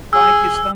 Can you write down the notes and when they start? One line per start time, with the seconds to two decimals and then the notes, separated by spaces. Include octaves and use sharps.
0.13 G#4 E6